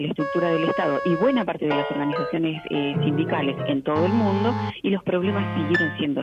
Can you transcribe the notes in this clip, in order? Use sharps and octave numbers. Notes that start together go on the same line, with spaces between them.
C#5
A4 D5 E5 A5 B5
B4 D#6
F5 G5 A5 F6
D4 G#4 E5 F5 G#5 A5
A#2 D3 E3 F3 A#3 B3
E4 F#4
D5 E5 F5 G#5 B5 C#6
C3 D4 C5 D#5 E6 A#6
G#2 A3
G#2 F3
A6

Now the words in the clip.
la estructura del Estado y buena parte de las organizaciones eh, sindicales en todo el mundo y los problemas siguieron siendo